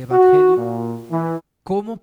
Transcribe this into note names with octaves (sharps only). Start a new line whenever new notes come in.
F#4
A#2
E3